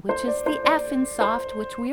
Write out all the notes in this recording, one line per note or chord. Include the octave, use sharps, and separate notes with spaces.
C5
D5
C5
D5
C5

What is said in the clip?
which is the F in soft, which we